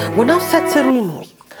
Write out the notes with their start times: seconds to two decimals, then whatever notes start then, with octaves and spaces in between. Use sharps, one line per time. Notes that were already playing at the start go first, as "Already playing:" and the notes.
Already playing: G#2 E3
0.11 E4 F#4